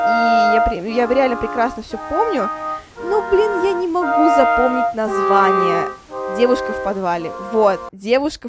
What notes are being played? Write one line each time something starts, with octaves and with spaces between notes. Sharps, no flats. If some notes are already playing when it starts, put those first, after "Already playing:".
Already playing: D#4 A#4 F5
D4 F4 G#4
D#4 G#4 D#5 G5
G3 A#3 F4 A#4
D#4 A#4 F5
G#3 C4 G4
D#4 G4 C5
A#3 F4 C5